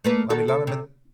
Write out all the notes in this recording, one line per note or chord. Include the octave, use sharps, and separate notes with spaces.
A3 A#3 B4
D#3 F#4 A4
A4
C3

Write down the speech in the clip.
Να μιλάμε με